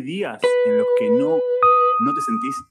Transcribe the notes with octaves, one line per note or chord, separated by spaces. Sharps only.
B4
D#6